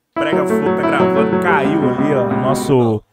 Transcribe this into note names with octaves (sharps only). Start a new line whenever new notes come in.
E4
F#3
A3
F#3
E4
F#3
A3
F#3
G3
C#2
B2
C#2
G3
C#2
B2